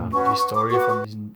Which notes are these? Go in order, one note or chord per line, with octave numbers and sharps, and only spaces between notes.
C#4 F#4 B4 C#6
C#6
C#6
D6
F#4 B4 C#6
D6
C#6